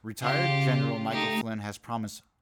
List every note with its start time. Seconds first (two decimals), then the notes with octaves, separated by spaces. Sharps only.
0.22 C#3 F4 G4
1.11 A3 D#4 G4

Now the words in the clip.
Retired General Michael Flynn has promised,